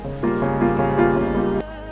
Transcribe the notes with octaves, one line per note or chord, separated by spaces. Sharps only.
C#3
G3 A#3 F4
C#3
G3 A#3 F4
C#3
G3 A#3 F4
C#3
G3 A#3 F4